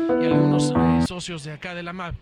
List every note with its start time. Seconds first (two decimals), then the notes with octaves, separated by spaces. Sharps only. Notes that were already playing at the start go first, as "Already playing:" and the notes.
Already playing: E4
0.09 B3
0.31 D3
0.53 B3
0.75 E2